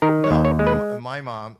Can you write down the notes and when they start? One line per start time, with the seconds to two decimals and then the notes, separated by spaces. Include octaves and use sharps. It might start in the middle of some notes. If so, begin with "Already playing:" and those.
0.02 D#3 A#4
0.24 C#5
0.31 D#2
0.45 C#5
0.59 G#3
0.67 B4